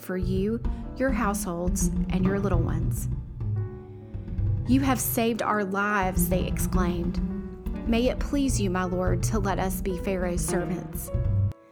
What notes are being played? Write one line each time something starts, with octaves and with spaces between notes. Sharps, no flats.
C3
D3
A#3
G#3
G3
G3
F3
F3
F3
C3
D3
C3
A#2
G#2
A#2
C3
D3
G#2
G2
F2
G2
A#2
C3
G#2
A#2
D3
D3
F3
D#3
D3
D#3
F3
G3
F3
F3
G3
A#3
G#3
A#3
C4
A#3
A#3
G#3
A#2
D3
A#2
A#2
D3
D#3
F3
G3
C4
A#3
C4
A#3
G#3
G3
D#3
F3
D#3
D3
A#2
G2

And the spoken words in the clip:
for you, your households, and your little ones. You have saved our lives, they exclaimed. May it please you, my Lord, to let us be Pharaoh's servants.